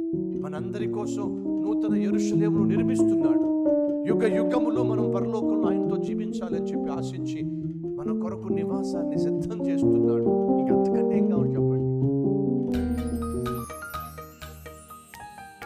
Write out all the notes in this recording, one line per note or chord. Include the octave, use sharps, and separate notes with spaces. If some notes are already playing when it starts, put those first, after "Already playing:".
Already playing: E4
F#3
F#3
A#2
A#2
C#4
G3
D#4
D#4
G#3
E4
E3
A2
E4
E4
D#4
D#4
D4
D4
F#3
D4
D#4
B2
A#3
A#3
D#4
G3
F3
A3
A#3
G3
C4
C3
D#4
E3
E3
F4
A3
A2
G3
C4
D4
F3
F3
C#4
A#2
A#3
G3
C4
G3
A#3
G#3
C3
C3
C3
C#3
G3
B3
B3
A#3
A#3
B2